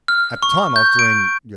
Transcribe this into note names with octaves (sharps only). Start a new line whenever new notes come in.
F6
C#6
G6
D7